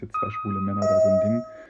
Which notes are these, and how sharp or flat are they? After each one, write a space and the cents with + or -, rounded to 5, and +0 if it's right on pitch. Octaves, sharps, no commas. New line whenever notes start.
D#6 +15
D#5 +40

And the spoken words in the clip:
jetzt zwei schwule Männer da so ein Ding